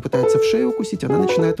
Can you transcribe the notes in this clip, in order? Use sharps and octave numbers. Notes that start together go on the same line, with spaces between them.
B4
A4
G#4
F#4
B4
A4